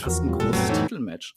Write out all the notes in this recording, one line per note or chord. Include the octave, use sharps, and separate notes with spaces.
E2 F3 F#4 A#4
G3 C4 F4
G1 B2 G#3 A4
F2 A2 F#3 A3 B3 C4 B4
E3 D#4 C#5